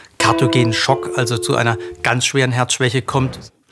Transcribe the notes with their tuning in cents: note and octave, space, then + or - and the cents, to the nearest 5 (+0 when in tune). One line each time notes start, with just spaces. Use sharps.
E4 +0 B4 +35
F4 +30 A4 +0